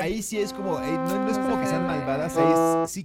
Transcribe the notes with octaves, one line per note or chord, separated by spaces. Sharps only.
C4
E3